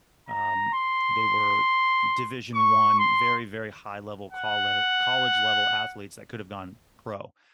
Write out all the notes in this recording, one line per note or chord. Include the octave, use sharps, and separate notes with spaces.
A#5
C6
C#6
C6
F#5